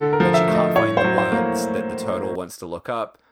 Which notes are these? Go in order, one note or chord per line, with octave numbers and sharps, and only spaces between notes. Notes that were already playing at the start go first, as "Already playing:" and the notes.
Already playing: D3 A4
A#4
F3
E5
A3
D#5
A2 C#5
C5
F#3
C5
A#3